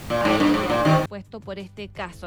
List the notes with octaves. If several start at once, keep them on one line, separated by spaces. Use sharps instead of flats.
A#2
G#2
G2
G#2
A#2
C3 D#3